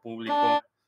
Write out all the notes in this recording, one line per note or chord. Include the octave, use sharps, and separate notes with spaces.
D4